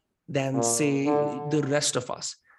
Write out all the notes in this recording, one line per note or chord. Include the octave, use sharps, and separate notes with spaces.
A#2
D3